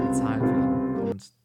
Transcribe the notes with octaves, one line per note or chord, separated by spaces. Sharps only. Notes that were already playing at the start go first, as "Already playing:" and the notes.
Already playing: C#2 C3 G3 C4 F4
C#2 C3 G3 C4 F4
G3 A#3